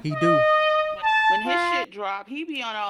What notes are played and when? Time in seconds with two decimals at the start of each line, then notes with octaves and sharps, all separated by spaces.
0.12 D#5
1.03 A5
1.44 F4